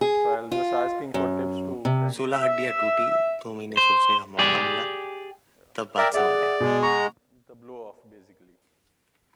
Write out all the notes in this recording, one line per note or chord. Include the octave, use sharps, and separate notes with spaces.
G#4
F4
F#2
C3
E5
C5
G4 G#4 D5
A#4 D5 E5 G5
G#4 D5 E5 F#5
B2 G#3
F#5 A#5 C#6